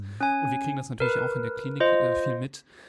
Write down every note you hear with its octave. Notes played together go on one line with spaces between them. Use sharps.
C#4 G#5
A#4 B4
F4 C5 D#5